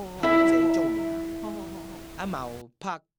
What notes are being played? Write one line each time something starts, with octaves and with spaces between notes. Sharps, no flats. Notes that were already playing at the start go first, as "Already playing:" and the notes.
E4 E5